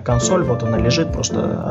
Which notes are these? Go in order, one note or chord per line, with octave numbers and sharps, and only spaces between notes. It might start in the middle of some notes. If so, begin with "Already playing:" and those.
D5
A2 F3 A3
C5
B1 D5
D5
A2 F3 A3
D5
B1
A2 F3 A3